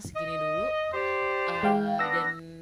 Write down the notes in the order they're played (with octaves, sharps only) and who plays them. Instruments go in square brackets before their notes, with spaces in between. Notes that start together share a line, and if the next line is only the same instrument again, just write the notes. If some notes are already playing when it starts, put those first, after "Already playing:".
[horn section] D#5
G4 C5 D5
[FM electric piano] G#3 F5 G5
[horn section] B3 D4 [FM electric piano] E6 A#6